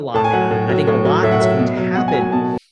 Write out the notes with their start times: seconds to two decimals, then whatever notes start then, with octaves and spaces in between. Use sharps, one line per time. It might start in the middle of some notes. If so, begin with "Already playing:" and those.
0.14 A2 A5
0.24 G#5
0.33 F#3 F#5
0.51 A2
0.69 F#3
0.87 A2
1.05 F#3
1.23 A2 E5
1.31 F#5
1.40 F#3 E5
1.59 B2
1.77 F#3
1.95 B2 F#5
2.08 G#5
2.14 F#3
2.21 G#5
2.32 B2 A5